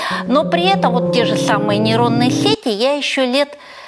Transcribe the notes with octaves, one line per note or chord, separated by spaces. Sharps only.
F#3
F#3
F3
F#3
F3
F3
D#3
C#3
D#3
D#3
B2
B2
C#3
D#3
C#3